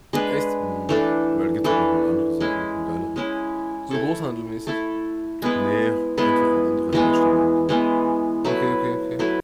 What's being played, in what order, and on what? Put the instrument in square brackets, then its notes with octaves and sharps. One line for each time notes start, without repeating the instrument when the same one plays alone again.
[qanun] G#3 D4 G#4 B4
E3 A3 D4 A4
E3 A3 D4 A4
G#3 C#4 E4
G#3 C#4 E4
A3 E4 A4
A3 E4 A4
G#3 B3 E4 B4
G#3 B3 E4 B4
E3 G#3 B3
E3 G#3 B3
F#3 A3 E4 B4
F#3 A3 E4 B4